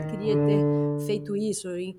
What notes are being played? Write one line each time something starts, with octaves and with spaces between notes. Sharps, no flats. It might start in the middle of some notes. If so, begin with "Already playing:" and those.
Already playing: D#3
D3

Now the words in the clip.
queria ter feito isso.